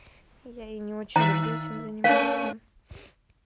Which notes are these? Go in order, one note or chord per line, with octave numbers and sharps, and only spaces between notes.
D#3 E5 A#5
A3 C#4 F5